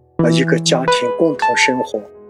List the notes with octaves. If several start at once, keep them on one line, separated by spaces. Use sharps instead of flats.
E3
B4
A5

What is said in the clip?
啊一个家庭共同生活，